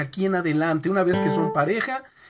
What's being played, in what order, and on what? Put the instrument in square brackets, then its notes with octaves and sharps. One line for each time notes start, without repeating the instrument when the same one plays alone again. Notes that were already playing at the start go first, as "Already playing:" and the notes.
[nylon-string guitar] G3 [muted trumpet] A4